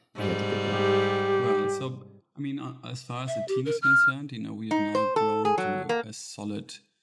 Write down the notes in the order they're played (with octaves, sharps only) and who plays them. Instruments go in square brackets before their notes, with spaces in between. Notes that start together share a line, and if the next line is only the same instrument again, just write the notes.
[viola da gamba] G#2 G3
[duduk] G4
[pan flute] E5
G4
A#4
F6
[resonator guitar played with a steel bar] D#4
C5
A4
G#4
F#3
A#3